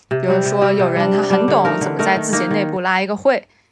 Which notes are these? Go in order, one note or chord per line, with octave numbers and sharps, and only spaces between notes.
C3
G3 C4 G4
C3
G3 C4 G4
C3
G3 D4
C3
G3 D4
D3
A3 D#4 A#4
D3
A3 D#4 A#4
D#3
A#3 D#4 A#4
D#3